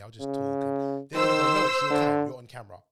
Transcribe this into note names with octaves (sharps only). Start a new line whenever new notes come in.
C#3
D#3 C5 E6
D3